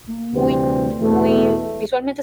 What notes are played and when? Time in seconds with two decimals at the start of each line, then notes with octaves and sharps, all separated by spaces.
0.33 D2 C3 E3 G3 C4
1.00 E2 B2 A3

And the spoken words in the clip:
muy, muy, visualmente